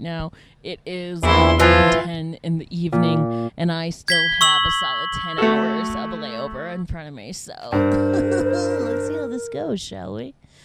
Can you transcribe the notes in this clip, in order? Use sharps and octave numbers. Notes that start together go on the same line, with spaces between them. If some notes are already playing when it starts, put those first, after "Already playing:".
A#1 E2 E3 E4 C6
E3 F3 F4
A#2
G#6 B6 G7
C#6 E6 F#7
A3 F#4 A4
G2 A#4 C5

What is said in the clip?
now. It is 11:10 in the evening and I still have a solid 10 hours of a layover in front of me. So let's see how this goes, shall we?